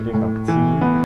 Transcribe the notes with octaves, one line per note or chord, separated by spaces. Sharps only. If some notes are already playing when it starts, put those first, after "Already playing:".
Already playing: A2
A2
E3
B3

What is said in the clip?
těch akcí,